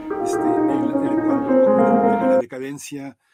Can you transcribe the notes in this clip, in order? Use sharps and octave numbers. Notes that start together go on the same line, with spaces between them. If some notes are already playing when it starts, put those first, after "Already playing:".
Already playing: D#4
G4
F4
G4
D#4
F4
D#4
C#4
C#4
C#4
D#4
D#4
C#4
C4
G#3
A#3
A#3
A#3
C4